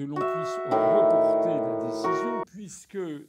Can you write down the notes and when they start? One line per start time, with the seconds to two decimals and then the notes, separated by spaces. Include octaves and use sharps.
0.16 F#4 E5
0.71 A2 D#3 E4
2.04 F#4 A#4